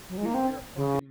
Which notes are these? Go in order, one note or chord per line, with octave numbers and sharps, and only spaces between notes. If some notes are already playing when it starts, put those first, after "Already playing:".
F#3
G#3
A#3
C4
C#3